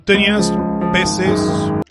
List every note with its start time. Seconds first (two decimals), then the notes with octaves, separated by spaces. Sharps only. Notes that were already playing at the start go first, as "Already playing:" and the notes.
0.14 C#2
0.36 C#3 F3
0.58 C#2
0.81 C#3 F3
1.03 G#1
1.26 F#2 D#3 G#3
1.48 G#1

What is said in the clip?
tenías PCs,